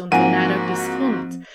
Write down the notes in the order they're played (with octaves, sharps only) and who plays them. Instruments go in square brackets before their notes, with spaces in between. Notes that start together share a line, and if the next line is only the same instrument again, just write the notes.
[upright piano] G#2 A#3 D#7 [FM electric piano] F3 C4 [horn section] F#4 [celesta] F#5 G#5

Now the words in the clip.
Und wenn er etwas kommt,